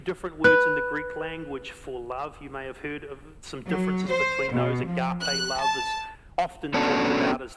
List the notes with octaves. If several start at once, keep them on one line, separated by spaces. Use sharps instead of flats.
B4 F#6
F#3
C5
B2
F3
F#6
A5
B3 C#4 D4 F#4 A4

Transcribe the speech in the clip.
different words in the Greek language for love. You may have heard of some differences between those. Agape love is often talked about as